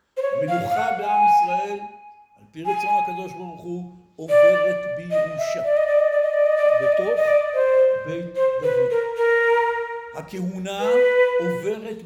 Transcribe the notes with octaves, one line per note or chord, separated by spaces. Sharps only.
C5
C#5
F5
F5
F#5
G#5
G#5
D5
D#5
E5
D5
D#5
D5
D#5
D5
D#5
D5
D#5
D5
D#5
D5
D#5
D5
D#5
D5
C5
C5
B4
A#4
A#4
B4